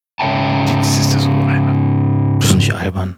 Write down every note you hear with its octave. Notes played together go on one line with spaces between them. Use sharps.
G#2 C#3 C#5 E5 G5 A5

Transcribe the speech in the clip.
Die, das ist ja so albern. Das ist nicht albern.